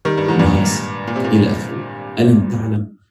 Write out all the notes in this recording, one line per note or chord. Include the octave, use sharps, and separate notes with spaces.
D#3 G3
G2
G#2
G2 A#2
A#2
C3
A#2